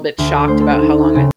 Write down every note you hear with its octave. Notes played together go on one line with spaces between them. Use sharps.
D2
A3 C5
A4
D#4
C#3 C4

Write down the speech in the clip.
bit shocked about how long a